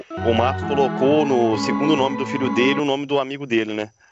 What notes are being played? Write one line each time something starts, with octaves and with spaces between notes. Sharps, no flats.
E4
F#2 F#4
E3 G#3
A4
A2 G#4
G#3 C#4 B4
A2
G#3 C#4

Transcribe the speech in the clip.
o Marcos colocou no segundo nome do filho dele o nome do amigo dele, né?